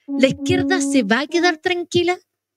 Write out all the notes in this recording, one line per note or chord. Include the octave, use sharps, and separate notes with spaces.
C#4
C#4
D#4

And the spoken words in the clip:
¿la izquierda se va a quedar tranquila?